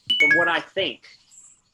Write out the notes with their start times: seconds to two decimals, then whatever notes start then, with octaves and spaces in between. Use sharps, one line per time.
0.10 F#7
0.20 C#7
0.31 G#6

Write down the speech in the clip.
from what I think.